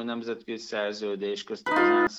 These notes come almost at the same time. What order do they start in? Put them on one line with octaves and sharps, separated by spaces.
B4 D#4 F4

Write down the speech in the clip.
nemzetközi szerződés, köztük az ENSZ